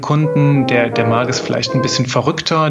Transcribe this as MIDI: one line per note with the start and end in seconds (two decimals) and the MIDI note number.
0.23 0.49 43
0.23 0.49 61
0.23 0.49 71
0.53 0.85 39
0.53 0.85 45
0.53 0.85 48
0.53 0.85 60
0.90 1.17 52
0.90 1.17 55
0.90 1.17 56
0.90 1.17 58
0.90 1.17 62
1.20 1.53 36
1.20 1.53 41
1.20 1.53 44
1.20 1.53 51
1.20 1.53 52
1.66 1.95 37
1.66 1.95 42
1.66 1.95 52
1.66 1.95 72